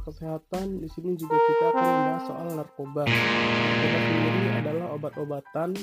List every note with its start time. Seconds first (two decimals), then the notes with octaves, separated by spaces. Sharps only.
1.30 A#4
1.74 C4
3.07 A#2 G#3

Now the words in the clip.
kesehatan, di sini juga kita akan membahas soal narkoba. Narkoba sendiri adalah obat-obatan